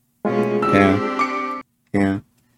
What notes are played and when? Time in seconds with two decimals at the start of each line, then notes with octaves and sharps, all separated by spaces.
0.25 B2 G#3 A3 C#4 F4 G#4
0.62 C4 D4 G4 E6
1.19 D6 C#7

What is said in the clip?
yeah, yeah.